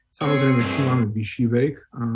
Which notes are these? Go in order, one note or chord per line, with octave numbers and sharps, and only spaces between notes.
C4 G#4 C#5
G2 A3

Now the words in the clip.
Samozrejme, čím máme vyšší vek, a,